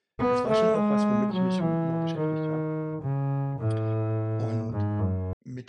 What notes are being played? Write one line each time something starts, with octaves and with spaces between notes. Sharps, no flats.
B3
A3
G#3
F#3
E3
D#3
C#3
A2
G#2
F#2